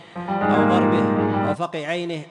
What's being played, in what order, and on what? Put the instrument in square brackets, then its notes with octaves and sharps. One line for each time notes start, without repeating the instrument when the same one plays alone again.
[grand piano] F3
G3
G#2 G#3
A#2 A#3
G#2 G#3
G3